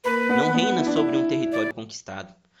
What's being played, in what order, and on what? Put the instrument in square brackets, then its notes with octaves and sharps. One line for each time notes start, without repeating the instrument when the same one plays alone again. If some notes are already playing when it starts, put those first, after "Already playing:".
[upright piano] A#3 [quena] B4
[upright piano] B3
B3
E4
D4
E4
[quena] D5